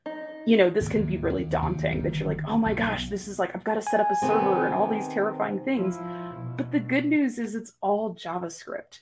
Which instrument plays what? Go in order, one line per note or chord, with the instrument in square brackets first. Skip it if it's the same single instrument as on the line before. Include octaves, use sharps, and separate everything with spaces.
[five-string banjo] D#4
[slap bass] D#2 G#2 C3
D#2
D#2 C3
G1 D#3 G3
B1 B2
[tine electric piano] G#5
[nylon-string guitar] C3 D#3 B3
[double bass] F3 E4
B2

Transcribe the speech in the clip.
you know, this can be really daunting that you're like, oh my gosh, this is like, I've got to set up a server and all these terrifying things. But the good news is it's all JavaScript.